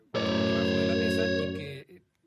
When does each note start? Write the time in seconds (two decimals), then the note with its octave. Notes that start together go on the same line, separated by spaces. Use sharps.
0.16 F#2 A2 C#5 D5